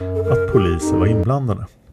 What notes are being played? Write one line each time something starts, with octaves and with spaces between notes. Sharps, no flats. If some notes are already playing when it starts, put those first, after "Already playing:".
Already playing: F#2
A4
A#4
G4
F2 D#4